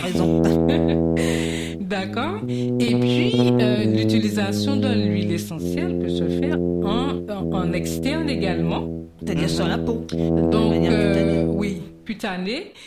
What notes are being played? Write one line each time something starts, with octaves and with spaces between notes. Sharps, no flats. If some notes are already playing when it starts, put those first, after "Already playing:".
E2
G#2
B2
B2
B2
A2
G#2
F2
E2
E2
E2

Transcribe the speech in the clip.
raison. D'accord. Et puis, euh, l'utilisation de l'huile essentielle peut se faire en, en, en externe également. C'est-à-dire sur la peau. de Donc, euh, oui, cutanée.